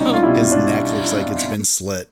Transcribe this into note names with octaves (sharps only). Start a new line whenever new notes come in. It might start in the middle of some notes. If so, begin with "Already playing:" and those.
Already playing: C2 B2 G3 C#4 D#4
F4
C2 B2 G3 E4
D4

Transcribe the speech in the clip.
His neck looks like it's been slit.